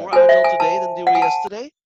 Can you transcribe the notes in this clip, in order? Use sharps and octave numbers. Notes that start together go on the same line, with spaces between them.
F#4 A4 C5 G#5
E5
G#5
A5
F#5
G#5
A5